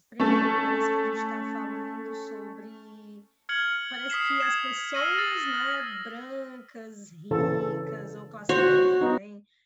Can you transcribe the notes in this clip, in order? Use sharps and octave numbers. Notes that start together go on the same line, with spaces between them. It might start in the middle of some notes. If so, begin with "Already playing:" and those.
A3 C#4 A4
F6 G#6 C#7 F#7
D#6 B6 C7 E7
G#6 E7
E6 F6 A#6 C7 D#7 F#7
A6 F#7
C#3 E3 A4
F#4 C5 C#5
B3 D#4